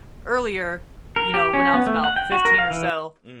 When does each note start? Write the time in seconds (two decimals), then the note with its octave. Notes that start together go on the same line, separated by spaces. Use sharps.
1.16 A#4
1.34 G4
1.53 C#4
1.74 B3
1.87 A3
2.04 F#5
2.16 G5
2.32 F#4
2.45 A#4
2.58 F5
2.71 E3